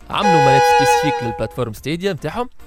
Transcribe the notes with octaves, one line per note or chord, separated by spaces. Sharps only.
B4 G#5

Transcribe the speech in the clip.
عملوا manette spécifique لل plateforme Stadia نتاعهم.